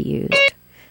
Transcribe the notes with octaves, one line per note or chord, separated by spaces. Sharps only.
C#5